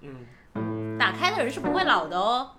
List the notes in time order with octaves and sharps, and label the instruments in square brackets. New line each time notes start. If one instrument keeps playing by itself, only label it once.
[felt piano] A2
[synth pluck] F#3 D4